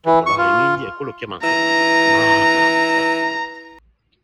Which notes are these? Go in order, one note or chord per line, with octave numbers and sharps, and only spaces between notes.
E3
C#6
F4
E3 A#5